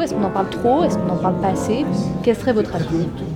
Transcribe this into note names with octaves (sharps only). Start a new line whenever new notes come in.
F#4 A4 C5 E5
E5
F3 G#3 D#4 A4 C5 C#5
E3 D4 A#4
C4 D#4 F4 A4 B4 C#5
D3 F#3